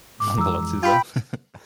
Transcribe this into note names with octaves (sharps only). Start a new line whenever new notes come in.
D6
F2 E3 G#3 A#5 D6 E6
F4 G5 B5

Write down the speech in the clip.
Hè. voilà, is dat.